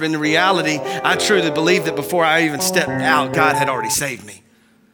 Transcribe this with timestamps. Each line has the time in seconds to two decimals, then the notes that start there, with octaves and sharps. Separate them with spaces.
0.23 G#2
0.36 D#4
0.49 F#3
0.73 C3
0.85 G4
1.11 F2
1.31 D3
1.46 D4
1.65 G#3
1.80 E2
2.35 F#5
2.59 F#3
2.87 C3
3.33 C#3
3.54 A5